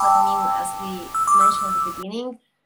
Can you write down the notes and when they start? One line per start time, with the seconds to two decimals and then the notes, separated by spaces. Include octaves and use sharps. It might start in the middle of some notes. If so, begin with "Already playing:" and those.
Already playing: G5 A5 B5 D6 E6
1.15 E6
1.27 D6
1.41 E6